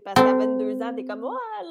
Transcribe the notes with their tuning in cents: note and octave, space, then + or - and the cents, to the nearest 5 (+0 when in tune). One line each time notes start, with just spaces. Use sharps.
C4 -25 A4 +0